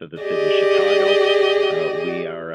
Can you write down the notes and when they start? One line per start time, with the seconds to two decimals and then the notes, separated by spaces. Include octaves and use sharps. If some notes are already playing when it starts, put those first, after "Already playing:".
0.22 G4 G#4 D5 D#5